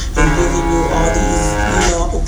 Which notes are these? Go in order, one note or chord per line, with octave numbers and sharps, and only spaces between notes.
D3
C#3
C3
C#3
G#2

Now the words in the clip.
and giving you all these, you know,